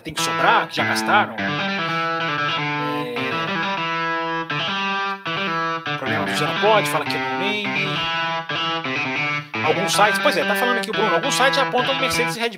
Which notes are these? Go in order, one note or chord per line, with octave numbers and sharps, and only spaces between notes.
E3
A2
G2
D3
G3
G3
E3
E3
E3
D3
D3
E3
D3
C3
E3
G3
E3
G3
E3
D3
E3
G3
E3
G3
E3
D3
A2
G2
G2
D3
E3
G3
E3
D3
C3
C3
D3
D3
E3
D3
E3
C3
D3
C3
D3
A2
C3
E3
E3
G3
G3
G3
E3
E3
D3
E3
E3
E3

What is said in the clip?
Tem que sobrar? Que já gastaram? É... Problema do Zero Pod, fala que é no name. Alguns sites, pois é, tá falando aqui o Bruno, alguns sites apontam Mercedes e Red